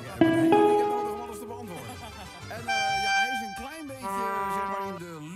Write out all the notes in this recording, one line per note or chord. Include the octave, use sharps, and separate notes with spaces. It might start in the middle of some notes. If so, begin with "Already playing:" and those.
E4
G#4
G5
G3